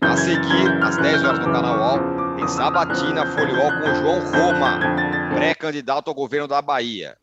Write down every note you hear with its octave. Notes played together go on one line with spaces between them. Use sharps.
F#2 C#3 E3 G6
G#6
A6
F#2 C#3 E3 G#6
G6
F6
F#2 C#3 E3 F#6
G6
F6
E6
F#2 C#3 E3 D6
C#6
E2 C#3 F3
D6
E2 C#3 F3 D#6
E6
F6
E2 C#3 F3 F#6
F#6
G6
E2 C#3 F3 G#6
G6
F#6
F2 D3 F3 G6
F2 D3 F3 G6
F#6
G6
F2 D3 F3 G#6
A6
A6
D3 F3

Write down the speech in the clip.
A seguir, às 10 horas no canal UOL, tem Sabatina Folha UOL com o João Roma, pré-candidato ao governo da Bahia.